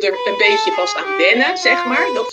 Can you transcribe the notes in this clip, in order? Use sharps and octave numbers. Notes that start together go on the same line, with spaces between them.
B4
A4
G#4
G4
F#4
F4
B4